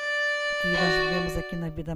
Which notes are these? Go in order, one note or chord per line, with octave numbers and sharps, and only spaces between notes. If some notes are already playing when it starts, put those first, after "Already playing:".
Already playing: D5
F#4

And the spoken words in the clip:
que nós vivemos aqui na vida